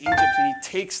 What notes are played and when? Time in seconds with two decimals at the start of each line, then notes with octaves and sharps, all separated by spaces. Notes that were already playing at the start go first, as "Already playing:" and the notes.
0.06 F5
0.12 A6
0.18 G5